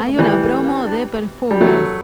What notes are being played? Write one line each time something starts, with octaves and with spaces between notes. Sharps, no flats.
E3 G3
G3
F#3 A3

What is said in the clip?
Hay una promo de perfumes